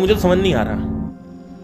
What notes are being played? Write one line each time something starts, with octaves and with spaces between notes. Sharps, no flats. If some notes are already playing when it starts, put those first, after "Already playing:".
D1 A1 F#2